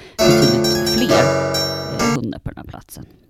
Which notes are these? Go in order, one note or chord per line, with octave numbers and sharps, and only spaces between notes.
F2 D3 F#3 A3 E5
F5
G5
G5
G#5
G5
G#5
F#2 C#3 E3 G3
G5
D3 G3 A#3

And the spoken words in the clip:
betydligt fler eh, hundar på den här platsen.